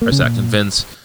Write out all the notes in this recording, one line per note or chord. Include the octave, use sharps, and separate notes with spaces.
A#3
C#3
A#2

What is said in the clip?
our Zach and Vince.